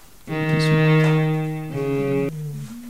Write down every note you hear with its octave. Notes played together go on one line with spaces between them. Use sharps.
D#3
C#3